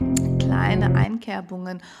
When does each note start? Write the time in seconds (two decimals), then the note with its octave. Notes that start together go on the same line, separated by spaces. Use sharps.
0.01 F1 F2 C3 C4
0.40 C4
0.69 F#3
0.79 F1 C3 F3